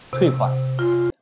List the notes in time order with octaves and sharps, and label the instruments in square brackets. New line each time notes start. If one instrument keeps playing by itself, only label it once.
[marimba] C3
F4